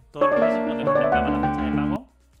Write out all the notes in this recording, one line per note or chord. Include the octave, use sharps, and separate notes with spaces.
D4 C#5
D5
A#3
E5
D4
D4
D3 C#5
B3 D5
E5
D2 F#5
D3
D3 G5
D2
D3